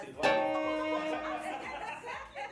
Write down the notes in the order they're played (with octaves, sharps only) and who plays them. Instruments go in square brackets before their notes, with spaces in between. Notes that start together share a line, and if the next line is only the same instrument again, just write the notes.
[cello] D#4 [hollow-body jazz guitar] C#5 G5 A5